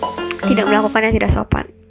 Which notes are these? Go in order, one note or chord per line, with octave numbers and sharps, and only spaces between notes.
B5
F4
G3
C#4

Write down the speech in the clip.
tidak melakukan yang tidak sopan